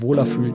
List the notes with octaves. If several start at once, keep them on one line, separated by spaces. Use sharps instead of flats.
F#2 D3 F3 A#3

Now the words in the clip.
wohler fühlen